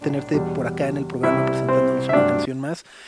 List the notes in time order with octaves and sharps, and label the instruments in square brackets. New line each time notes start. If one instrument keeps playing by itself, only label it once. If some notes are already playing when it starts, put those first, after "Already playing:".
Already playing: [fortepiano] B1 A2 D4
E2 B2 G3
C2 C3 G3 E4 E5
C4 C5
E5
G2 F#3 A3 D4 D5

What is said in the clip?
tenerte por acá en el programa presentándonos una canción más.